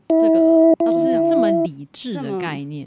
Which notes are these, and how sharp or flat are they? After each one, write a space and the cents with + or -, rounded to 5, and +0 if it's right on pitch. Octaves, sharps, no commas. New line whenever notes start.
E4 -20
E4 +15